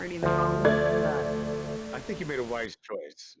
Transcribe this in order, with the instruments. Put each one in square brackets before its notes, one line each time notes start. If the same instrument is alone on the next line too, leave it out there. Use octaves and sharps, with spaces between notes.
[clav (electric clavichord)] D2 F3
[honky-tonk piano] A3 D5 G#6